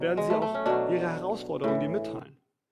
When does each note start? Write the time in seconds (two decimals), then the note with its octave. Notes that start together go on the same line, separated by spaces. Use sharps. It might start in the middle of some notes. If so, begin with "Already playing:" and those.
Already playing: B2 F#3
0.17 G#3
0.30 A3
0.42 A3
0.55 C#4
0.66 B2 F#3 D4
1.64 A2 E3